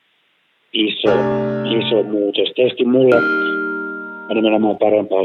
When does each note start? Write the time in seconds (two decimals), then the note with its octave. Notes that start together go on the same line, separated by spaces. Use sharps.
1.05 C3 A3 D4 G#5 F6
3.12 G3 A#3 D#4 F6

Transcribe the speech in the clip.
iso, iso muutos. Tietysti mulla ja nimenomaan parempaa